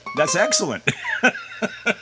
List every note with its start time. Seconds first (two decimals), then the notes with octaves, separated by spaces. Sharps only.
0.06 C#6
0.17 D6
0.27 C5
0.38 D#5